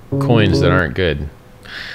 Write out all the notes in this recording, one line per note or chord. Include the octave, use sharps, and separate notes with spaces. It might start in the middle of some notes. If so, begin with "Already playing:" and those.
C#3
E3
C#3